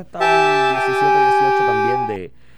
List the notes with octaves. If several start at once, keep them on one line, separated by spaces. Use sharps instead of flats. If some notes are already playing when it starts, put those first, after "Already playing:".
G4 E5 G#5 A5
G4